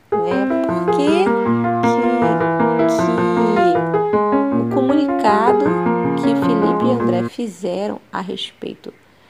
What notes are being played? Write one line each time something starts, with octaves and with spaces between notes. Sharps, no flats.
G#4
C4
E4
F3
G#4
G3
A#3
A#2
F4
A#3
F4
E3
E3
A#3
E4
F3
F3
A#3
F4
E3
G#4
G#3
C#4
A#2
G4
C#4
F4
G3
G#4
F3
A#3
C#3
C#4
F3
G#3
A#2
A#2